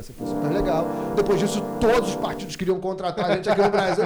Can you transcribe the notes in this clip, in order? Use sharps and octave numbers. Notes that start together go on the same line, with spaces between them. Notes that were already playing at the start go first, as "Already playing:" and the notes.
C2 G2 D3 E3 A#3 D4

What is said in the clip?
Assim, foi super legal. Depois disso, todos os partidos queriam contratar a gente aqui no Brasil.